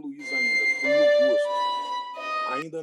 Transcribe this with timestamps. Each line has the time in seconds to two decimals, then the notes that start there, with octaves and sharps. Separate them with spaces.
0.22 C7
0.87 D5
1.47 B5
2.16 D#5